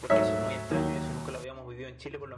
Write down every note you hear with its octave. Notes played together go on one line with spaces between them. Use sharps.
G#2 F#3 A3 C#5 E5
D#2 D#3 F#3